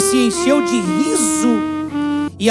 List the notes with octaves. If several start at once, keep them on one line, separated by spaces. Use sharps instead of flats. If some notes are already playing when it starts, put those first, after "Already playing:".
Already playing: G4
F4
D#4
D4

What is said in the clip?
se encheu de riso e